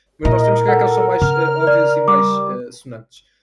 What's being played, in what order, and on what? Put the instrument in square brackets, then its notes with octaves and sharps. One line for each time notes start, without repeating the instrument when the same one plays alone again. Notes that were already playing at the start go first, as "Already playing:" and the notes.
[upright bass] A#2 E4 [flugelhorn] A#4 [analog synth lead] D#5
[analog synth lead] A4 [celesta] F#5
[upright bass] C#3 [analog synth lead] F6
[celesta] D5
[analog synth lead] G3 [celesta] D6